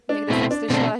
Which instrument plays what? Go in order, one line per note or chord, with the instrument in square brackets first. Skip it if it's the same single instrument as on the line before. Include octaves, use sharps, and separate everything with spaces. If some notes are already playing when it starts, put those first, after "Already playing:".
[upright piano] D4
[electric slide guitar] B2 A3 E4 [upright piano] C4
[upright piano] D4
[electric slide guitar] B2 A3 D4 [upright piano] C4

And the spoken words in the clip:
někde jsem slyšela,